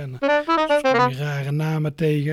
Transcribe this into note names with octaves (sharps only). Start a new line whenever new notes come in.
C#4
D4
E4
D#4
D4
C4
A#3
B3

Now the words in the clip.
En soms kwam je rare namen tegen.